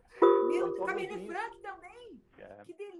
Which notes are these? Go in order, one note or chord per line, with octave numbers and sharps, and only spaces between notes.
F4 G4 A#4 C5 C#6 D#6